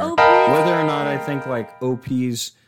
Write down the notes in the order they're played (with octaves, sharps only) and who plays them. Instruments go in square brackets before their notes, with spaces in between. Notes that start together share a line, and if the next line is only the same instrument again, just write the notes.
[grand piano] A#4 D#5 F5 G5 A5 B5